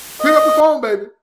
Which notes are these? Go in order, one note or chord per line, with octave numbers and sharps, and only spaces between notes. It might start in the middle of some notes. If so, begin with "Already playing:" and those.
D#5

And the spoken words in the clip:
pick up the phone, baby.